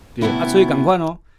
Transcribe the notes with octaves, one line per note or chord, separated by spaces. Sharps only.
C3 A3 B3 C#4 E4 F#4